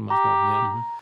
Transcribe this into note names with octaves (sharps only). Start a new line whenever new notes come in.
G4 A#5